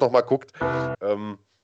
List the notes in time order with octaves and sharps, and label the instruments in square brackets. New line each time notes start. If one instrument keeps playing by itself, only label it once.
[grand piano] C2 [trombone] B4